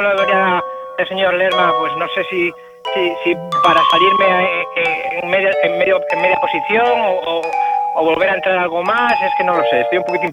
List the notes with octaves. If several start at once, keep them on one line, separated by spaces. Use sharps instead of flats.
C5 D#5 F#5 C#6
B4 D#5 F#5 C#6
A4 C5 E5 G5 B5
D6
C#6
C6
C#6
A4 C5 D#5 G5
G5
A4 D5 F#5
A5
G#5
B4 D#5 G5
G#5
G5
A#4 D#5 G5
G#5
A5
G#5
A#4 D5 F5
A5